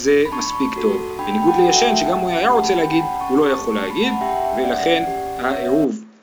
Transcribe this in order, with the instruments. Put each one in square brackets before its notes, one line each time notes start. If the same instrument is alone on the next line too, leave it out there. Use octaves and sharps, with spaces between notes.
[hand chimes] B5
D4 A5 C#6
F#4 A4
D4 G5 B5
G5
F#5 A5
F#4 A4
E5 G5
C#4 F#5 A5
F#5 A5
G4
B5
A5
G5 B5
C#4 F#5 A5
A5 C#6
G4
A5 C#6
C#4 A5
B5
F#5 A5
G4 E5 G5
C#4 D5 F#5
G4
C#4 C#5 E5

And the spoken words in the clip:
זה מספיק טוב. בניגוד לישן, שגם הוא היה רוצה להגיד, הוא לא יכול להגיד, ולכן העירוב,